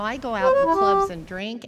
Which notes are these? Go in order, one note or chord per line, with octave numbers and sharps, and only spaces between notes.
C5
C#5
E4
G4